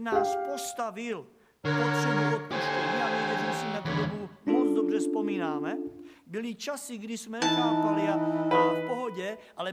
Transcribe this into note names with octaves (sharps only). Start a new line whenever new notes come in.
G4 F5
D3 A#4 C#5
D3 G4 C5 C#5 G#5
E2 D3 C#5 B5
C#4 D4 F4 A4
E3 D#4 A5
B4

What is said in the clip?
nás postavil potřebu odpuštění, a my věřím si na tu dobu moc dobře vzpomínáme, byly časy, kdy jsme nechápali a, a v pohodě, ale